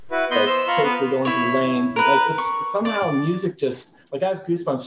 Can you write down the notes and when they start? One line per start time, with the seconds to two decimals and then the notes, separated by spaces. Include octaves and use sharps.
0.11 E4 F#4 B4
0.31 B3 D#5 B5 C6 G6
0.47 C5 E6
0.68 F4 F5 A#5 B5 C#6
0.83 B3 B4
1.25 E4 C#5
1.96 A#4 B4
2.38 C#6
2.85 D5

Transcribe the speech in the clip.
like safely going through lanes and like it's somehow music just like I have goosebumps